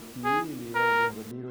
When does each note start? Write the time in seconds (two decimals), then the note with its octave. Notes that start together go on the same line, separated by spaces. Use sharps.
0.24 G#4
0.75 A#4